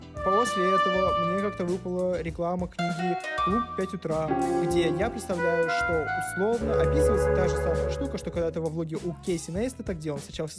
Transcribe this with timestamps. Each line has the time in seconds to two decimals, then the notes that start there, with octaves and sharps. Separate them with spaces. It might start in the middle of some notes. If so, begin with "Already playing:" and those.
0.16 D5
2.79 F5
2.99 F#4
3.24 D#4
3.38 D6
4.28 F3 C#4 F4 G4
5.38 B4
5.68 F5
6.06 F#5
6.61 D2 G#4 B4 C#5